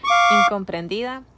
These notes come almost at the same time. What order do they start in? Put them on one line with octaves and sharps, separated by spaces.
C#6 D6 F5